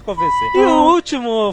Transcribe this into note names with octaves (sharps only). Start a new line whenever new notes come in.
B5
C4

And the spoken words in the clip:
convencer. E o último